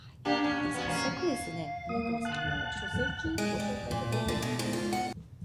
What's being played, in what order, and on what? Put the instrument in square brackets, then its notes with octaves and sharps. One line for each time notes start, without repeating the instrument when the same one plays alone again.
[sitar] A#3 D4 G4
C#4
B3 C#4 F#4
A#3 C#4
[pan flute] F5
[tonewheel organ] A#3 D#6
F#5 A5 F#6
[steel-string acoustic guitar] G#3
G3
A#2
A3
D3
B2
G#2
F4
F#5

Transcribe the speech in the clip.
ゃあ早速ですね米倉さんあの書籍ご紹介いただいてもいいですか？